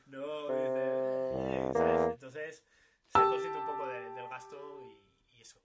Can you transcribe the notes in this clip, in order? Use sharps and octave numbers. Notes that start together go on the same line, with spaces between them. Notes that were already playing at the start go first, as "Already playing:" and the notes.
C3
C2
E2 A#3
G4 A5 E6